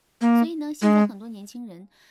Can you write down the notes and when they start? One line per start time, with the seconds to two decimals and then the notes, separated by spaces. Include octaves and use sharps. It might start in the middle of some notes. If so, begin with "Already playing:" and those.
0.21 A#3
0.82 G#3